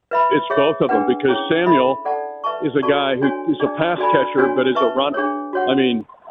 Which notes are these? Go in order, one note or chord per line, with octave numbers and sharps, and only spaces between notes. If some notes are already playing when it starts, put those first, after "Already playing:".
B4 E5 B5
G#4 C#5 E5
D4 G#4 B4 F#5
C#4 E4 G#4 C#5
A4 E5 B5
A4 D5 F#5 A5
B4 E5 A5 C#6
F#4 A4 D5 A5 C#6
D4 F#4 C#5 G#5
D4 G#4 D5 A5
F#4 A4 D5 G#5 B5
D4 F#4 C#5 G#5
B4 E5 A5 C#6
D4 G#4 C#5
F#4 C#5 F#5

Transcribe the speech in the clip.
It's both of them because Samuel is a guy who is a pass catcher but is a runner. I mean,